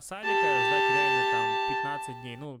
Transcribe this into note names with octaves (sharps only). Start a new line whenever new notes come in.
G4 A5